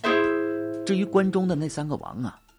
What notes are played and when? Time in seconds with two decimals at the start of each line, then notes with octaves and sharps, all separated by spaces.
0.04 E4 G#4 C5 E5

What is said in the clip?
至于关中的那三个王啊，